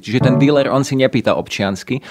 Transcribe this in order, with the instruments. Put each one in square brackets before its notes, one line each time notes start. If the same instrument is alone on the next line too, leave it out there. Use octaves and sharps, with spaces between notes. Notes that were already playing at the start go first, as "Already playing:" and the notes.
[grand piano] D3 F#3 A3 D4
D4